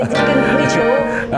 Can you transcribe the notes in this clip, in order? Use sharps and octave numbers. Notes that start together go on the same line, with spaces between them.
C#2 G#3 D4 G4 A#4 D5 G5
D#4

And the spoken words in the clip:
跟地球